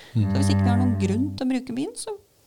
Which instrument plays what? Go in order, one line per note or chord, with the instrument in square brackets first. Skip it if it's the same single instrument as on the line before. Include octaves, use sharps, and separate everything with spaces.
[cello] G2